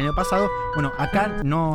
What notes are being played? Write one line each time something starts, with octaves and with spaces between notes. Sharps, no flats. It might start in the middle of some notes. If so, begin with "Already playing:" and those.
D6
B4
B6
F#6
G5
G#3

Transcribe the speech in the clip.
el año pasado. Bueno, acá no,